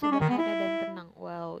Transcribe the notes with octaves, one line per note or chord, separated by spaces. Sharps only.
D4
C#4
D#3
B3
E4